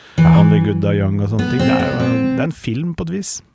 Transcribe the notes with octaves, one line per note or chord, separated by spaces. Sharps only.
E3
B3
C4
B3
C4